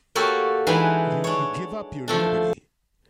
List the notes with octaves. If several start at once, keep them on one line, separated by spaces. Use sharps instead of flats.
A#3 F#4 G4 A4 C#5
E3 G#3 D4 D#4 G#4 B4
D4 C#5
F3 A3 D4